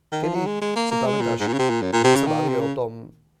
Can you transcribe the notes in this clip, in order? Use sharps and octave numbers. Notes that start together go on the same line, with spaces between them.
D#3
F3
F#3
G#3
G#3
A#3
A#3
G#3
A#2
G#2
A#2
C#3
C3
A#2
F#2
A#2
C3
C#3
D#3
C3
C#3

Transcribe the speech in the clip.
Kedy si pamätáš, že sme sa bavili o tom,